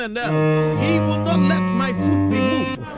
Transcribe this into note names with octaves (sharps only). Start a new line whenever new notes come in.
D#3
G#2
F#3
G2
C4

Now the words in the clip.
and earth. He will not let my foot be moved.